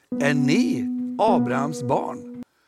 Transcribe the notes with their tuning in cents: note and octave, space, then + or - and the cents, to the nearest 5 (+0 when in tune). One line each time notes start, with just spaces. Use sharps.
B3 +15
B3 -30